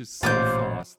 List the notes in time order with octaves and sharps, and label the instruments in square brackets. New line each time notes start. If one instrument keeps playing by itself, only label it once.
[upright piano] A1 [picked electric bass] A#2 [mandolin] F4 D6 G6 [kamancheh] C5